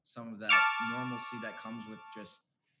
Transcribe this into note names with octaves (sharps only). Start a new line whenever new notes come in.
A5 C#6 D6 F6